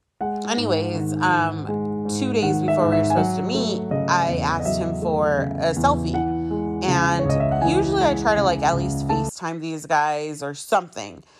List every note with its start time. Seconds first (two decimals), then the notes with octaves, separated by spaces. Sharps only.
0.21 G#3 F#5
0.57 G#2
0.94 D#3
1.31 G#2
1.68 G#3
2.05 G#2
2.42 D#3 F#5
2.68 E5
2.80 G#2
2.92 E5
3.10 G#5
3.17 F#3 F#5
3.54 A3
3.91 C#3 D#5
4.28 E2
4.60 D#5
4.65 F#3 E5
5.02 A3
5.39 C#3
5.76 E2
6.13 E3 F#5
6.51 G#3
6.88 C#3
7.19 C#5
7.25 C#2 D#5
7.40 E5
7.51 F#5
7.62 E3 G#5
7.99 G#3
8.37 C#3
8.73 C#2
9.09 A3 A5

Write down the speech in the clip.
anyways, um, two days before we were supposed to meet, I asked him for a selfie. And usually I try to like at least FaceTime these guys or something.